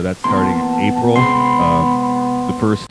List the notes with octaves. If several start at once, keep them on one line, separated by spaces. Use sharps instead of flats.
E3 A#3 B3 A5 C6
C3 G#3 C4 B5 C6